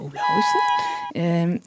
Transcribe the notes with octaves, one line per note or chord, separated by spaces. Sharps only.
G#5 B5